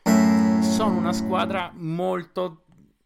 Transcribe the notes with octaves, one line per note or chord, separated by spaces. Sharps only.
F#2 A2 E5